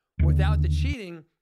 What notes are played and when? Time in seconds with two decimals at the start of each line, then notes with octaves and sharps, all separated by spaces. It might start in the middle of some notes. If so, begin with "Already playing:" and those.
0.19 D#2 D3